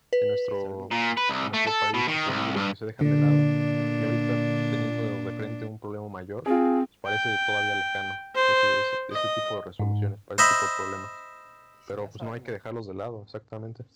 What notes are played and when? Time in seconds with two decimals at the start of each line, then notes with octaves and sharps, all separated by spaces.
0.13 B4
0.92 A#2
1.18 B4
1.30 C2
1.54 A3
1.67 A4
1.94 B2
2.08 D#3
2.28 C2
2.56 G2
3.01 A#2 D3 D4
6.46 C4 F4 G#4
7.07 G5
8.35 C5
9.12 D#5
9.80 G#2
10.38 C5 D#5 E5 B5